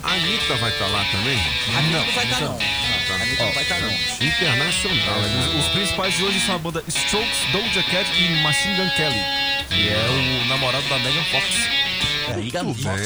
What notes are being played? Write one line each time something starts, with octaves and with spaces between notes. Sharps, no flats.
E3
D3
D3
B2
C#3
B2
C#3
B2
A#2
A#2
C#3
B2
C#3
B3
A#3
G3
F#3
E3
B2
A#2
C#3
C#3
B2
B2
C#3
E3
C#4
E3
D3
C#3
A#2
B2
C#3
D3
F#3
G3
F#3
A#3
B3
C#4
F#3
D3